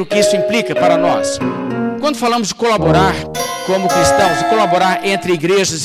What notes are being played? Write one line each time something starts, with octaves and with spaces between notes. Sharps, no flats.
F#4 G#4 D#5
C#4 G#4 A4 B4 D5 D#5
C#5
F#2 B2 C4 F#4 G#4 B4
A#3
D#2
B4 C5 F5
C#4 G#4 E5
E4 A5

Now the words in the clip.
o que isso implica para nós. Quando falamos de colaborar como cristãos e colaborar entre igrejas